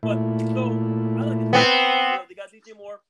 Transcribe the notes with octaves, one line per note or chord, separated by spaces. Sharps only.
A#2 A3 E4
B3 C4